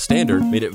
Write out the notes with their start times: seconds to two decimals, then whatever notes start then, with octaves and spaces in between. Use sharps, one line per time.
0.10 A#3
0.32 C#4
0.41 A#3